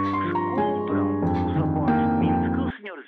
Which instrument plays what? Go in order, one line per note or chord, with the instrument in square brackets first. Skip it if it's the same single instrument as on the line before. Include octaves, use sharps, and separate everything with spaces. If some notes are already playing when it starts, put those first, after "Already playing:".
Already playing: [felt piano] G2 C#6
C6
F3
A#5
G#3 G#5
G2
F2
D#3
A#3 G5
F2